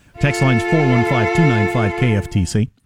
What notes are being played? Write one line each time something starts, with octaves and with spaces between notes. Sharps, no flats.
F4 A4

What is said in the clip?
Text line's 415 295 KFTC.